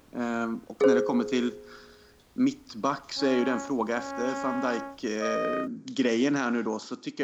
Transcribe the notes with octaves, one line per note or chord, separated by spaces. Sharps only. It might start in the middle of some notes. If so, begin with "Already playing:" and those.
G#4 C5
C#4
C#4
D#5